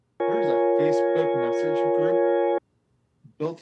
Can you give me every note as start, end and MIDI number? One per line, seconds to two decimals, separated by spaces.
0.20 2.58 65
0.20 2.58 70
0.20 2.58 73
0.20 2.58 80